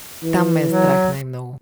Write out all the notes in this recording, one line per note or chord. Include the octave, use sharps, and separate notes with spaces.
E3
F#3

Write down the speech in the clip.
Там ме е страх най-много.